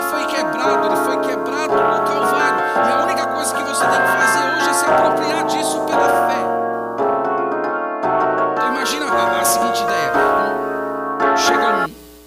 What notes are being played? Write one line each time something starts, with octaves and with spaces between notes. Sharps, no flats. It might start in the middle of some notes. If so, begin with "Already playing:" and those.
Already playing: A3 C#4 F4 A4
D#4
D#4
C#3 A3 C#4 D#4
C#4 F4
C#3 F#3 A3 C#4
F#4 A#4
A4 C5
C#5 F5
A#2 A3 C4
C#5 F5
C3 F#3 A#3 C5 D#5
C5 D#5
A#4 C#5
A4 C5
F4 A4
C#4 F4
C3 D#3 F#3 A3 D#4
A#2 F#3 A#3 C#4
C#3 A3 C4
F#4
F4
D#4
C#4 F4
C3 F#3 A3 C#4 D#4 F#4
F#4 A#4
A#4 C#5
A4 C5
A#4 C#5
A#2 F#3 A#3 C#5 F5
C#5 F5
A#4 C#5
C#5 F5
C5 D#5
C#3 A3 C#4 D#4 F#4
C#3 A3 C#4 F4 A4
C#4 F4